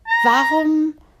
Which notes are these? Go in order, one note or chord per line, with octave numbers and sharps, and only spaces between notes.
A#5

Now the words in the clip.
warum,